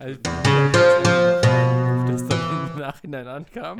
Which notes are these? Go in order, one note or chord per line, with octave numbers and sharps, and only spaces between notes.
E2
C#3
F3
F3
B2
E3